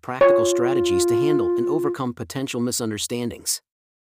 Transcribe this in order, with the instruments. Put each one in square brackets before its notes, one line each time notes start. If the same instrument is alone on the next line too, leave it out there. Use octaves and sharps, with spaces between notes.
[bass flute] F4 [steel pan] C#5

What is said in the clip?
practical strategies to handle and overcome potential misunderstandings.